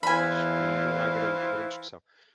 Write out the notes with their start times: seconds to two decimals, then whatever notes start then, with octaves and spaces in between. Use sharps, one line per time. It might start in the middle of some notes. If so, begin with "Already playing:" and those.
0.03 E2 E3 C5 F5 G#5 B5